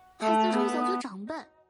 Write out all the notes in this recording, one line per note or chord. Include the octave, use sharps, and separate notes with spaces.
A3
B3